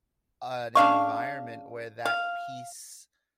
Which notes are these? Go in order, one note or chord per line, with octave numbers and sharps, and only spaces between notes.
C#3 D4 F5 C#6
F5